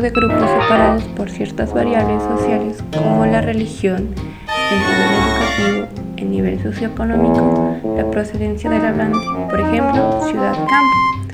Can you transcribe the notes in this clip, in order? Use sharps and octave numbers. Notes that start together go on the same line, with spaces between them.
E6
F2 A#2 D#4 E5
F4 G4 C#5
A#4 A#5 D#6 F6 A6
F3 A#3 E4 G4 D#5
G#2
A2 D#3
A#4 D#5 A5
A2 C#4 F#4 C#6 A#6
D5 F5
E2
A2
D#4
D#2
D6
F#2
D#5
D#4
C#4
A2
D#4
C4
D#3
C6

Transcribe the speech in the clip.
de grupos separados por ciertas variables sociales como la religión, el nivel educativo, el nivel socioeconómico, la procedencia del hablante, por ejemplo, ciudad-campo.